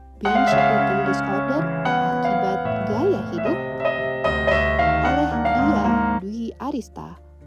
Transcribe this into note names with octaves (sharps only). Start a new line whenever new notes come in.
G#3 F#5
F5
C#3 E5
F5
C#4
C#4
C#4
E3
B3 F#5
B3
F5
B3
A2 E5
A2
A2
E5
C3 D#5
C3
E5
D#5
C3
D2 D#5
D#5
D2 E5
D#3 F5
D4 F#5
A#3
F5
G#2
A#3